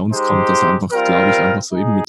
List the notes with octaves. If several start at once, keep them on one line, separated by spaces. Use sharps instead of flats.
G#3 D#4 G4 C5
G3 C4 F4 A#4
D#4 G#4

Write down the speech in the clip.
uns kommt das einfach, glaube ich, einfach so eben mit